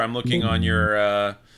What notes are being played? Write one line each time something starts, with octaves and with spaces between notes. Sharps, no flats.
B2
F3
G#2
F2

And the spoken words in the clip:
I'm looking on your uh,